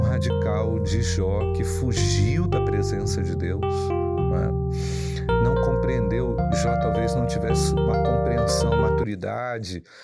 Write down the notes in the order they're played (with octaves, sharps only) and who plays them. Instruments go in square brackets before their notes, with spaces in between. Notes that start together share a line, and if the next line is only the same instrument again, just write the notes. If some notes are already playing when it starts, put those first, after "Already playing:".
Already playing: [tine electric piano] F2 D3 G3 C5
A#4
G1 F2 F3
G4
G1 G2 D3 F4
G4
F2 C3 G3
G4
F4
D2 C3 F3 G4
A#1 A#2 F3 A#4
C5
D2 D3 F3 F5
D5
F5
D5
A#4
D2 D3 F3 G4
A#4
F5
D5
D5
C5
D2 D3 F3 A#4
A#4
G4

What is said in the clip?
radical de Jó que fugiu da presença de Deus. Não, é? não compreendeu, Jó talvez não tivesse uma compreensão, maturidade